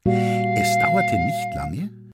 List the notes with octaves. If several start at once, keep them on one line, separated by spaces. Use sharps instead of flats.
A#2 G3 F#4 F5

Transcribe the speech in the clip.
Es dauerte nicht lange,